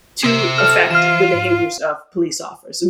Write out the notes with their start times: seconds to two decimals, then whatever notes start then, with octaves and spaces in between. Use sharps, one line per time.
0.24 C3 C5 E5
0.58 A4 F6
0.90 E3 F4 F6 E7
1.34 G#2